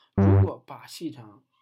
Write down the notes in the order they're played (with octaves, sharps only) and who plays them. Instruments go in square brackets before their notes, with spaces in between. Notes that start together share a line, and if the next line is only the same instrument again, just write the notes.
[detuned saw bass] G2